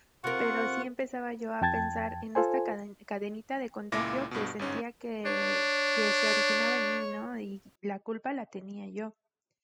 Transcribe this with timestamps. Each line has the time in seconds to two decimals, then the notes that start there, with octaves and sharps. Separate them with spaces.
0.24 C3 F4 A#4 F#5 C#6
1.62 F2 G5 A5 G#6 A6
2.35 F4 A4 C5 G#5
3.92 C#2 A#2 E4 F4 D6 A#6
4.31 G2 B2
4.59 G1 G#2 C#4
5.26 D4 C#5